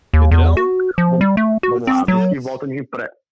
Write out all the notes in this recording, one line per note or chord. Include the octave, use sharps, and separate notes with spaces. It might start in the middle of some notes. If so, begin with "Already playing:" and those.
D#2
E2
F#4
F3
G3
A3
F#4
C4
F#3